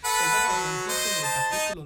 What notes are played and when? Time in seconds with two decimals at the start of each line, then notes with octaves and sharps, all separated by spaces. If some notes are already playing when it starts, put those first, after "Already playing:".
0.04 A4 B4 F#5
0.48 F#3
0.89 C5 D#5
1.23 A5
1.51 D#4